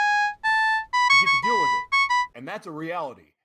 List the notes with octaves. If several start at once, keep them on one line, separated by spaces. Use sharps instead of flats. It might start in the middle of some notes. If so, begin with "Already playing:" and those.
Already playing: G#5
A5
B5
C#6
C#6
B5
C#6
B5